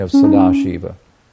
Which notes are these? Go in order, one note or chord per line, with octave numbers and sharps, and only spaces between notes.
C#4
D#4
C#4